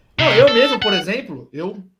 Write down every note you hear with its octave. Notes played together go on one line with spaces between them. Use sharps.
C3
A4
F#5